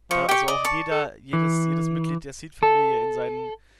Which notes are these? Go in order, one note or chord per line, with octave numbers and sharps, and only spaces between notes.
F3 C#6
G4 G5 C#6
D5 D#5
A5 C#6
A4
E3
A4